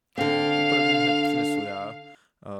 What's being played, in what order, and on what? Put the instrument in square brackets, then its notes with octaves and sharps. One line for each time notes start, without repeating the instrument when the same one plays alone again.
[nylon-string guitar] D3 C4 [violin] F5